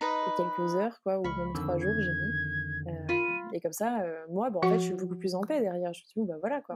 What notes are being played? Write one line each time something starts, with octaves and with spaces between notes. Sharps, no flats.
D#4 B4 D#5
C#2 B5 C#6 F6
F2 D3 D#3 E6
G#6
F4 B5 D#7
F3 F#4 F#5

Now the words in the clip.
et quelques heures, quoi, ou même trois jours, j'ai mis. Euh, et comme ça, euh, moi, bah, en fait, je suis beaucoup plus en paix derrière. Je me dis, bah voilà, quoi.